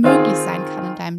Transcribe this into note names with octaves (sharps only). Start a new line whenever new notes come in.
D#3 C4 F4 G#4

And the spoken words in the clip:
möglich sein kann in deinem